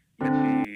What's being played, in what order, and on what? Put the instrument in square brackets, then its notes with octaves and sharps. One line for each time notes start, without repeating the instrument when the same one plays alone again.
[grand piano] D3 [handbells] C4